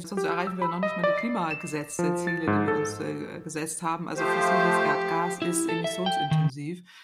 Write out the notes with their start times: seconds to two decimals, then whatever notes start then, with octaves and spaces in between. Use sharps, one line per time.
0.17 G4
0.47 E6
0.62 B5
0.83 D#5
1.04 D5
1.18 C7
1.51 E7
1.99 F3
2.27 A6
2.47 G#2
2.68 A4
4.17 F3 A3 G4 C5
5.42 E4
5.69 A4
5.84 E5
6.06 G5
6.31 D#3